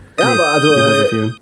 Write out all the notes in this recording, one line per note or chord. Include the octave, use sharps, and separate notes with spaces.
D#6 G6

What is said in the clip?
Ja, Nee, aber also, nicht mehr so äh, viel.